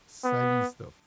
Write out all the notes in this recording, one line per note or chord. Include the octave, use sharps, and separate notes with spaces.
B3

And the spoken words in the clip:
солистов.